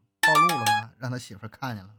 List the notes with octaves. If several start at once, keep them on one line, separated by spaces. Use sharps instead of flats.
A5
D6
G#5
G#5